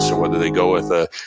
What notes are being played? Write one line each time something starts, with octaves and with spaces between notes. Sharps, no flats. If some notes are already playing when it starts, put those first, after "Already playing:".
Already playing: G#1 G#2 G#3 F#4